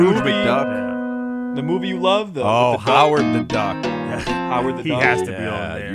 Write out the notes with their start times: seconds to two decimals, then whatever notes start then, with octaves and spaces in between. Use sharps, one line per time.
0.15 B3 C5 D#5
2.87 G#4
3.17 A#2 D#4
3.50 D#3 C4
3.83 G2 A#2 D#3 C#4
4.27 F3 C4
5.01 F#4 A4